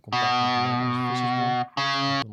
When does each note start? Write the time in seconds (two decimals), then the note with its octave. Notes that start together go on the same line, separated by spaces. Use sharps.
0.13 B2
1.77 C#3